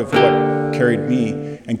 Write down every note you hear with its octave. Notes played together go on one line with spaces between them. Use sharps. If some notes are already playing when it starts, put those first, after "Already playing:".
D3 A#3 G4